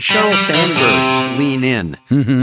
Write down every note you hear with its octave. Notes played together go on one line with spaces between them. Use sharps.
G3
G3
E3
C3